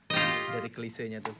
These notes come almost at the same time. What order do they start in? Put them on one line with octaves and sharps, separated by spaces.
D#5 G4 F4